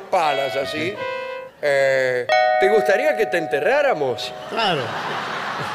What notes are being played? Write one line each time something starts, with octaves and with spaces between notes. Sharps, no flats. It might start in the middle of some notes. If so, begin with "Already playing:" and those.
E5 F#5
D#5
B4 C5
D#5 F#5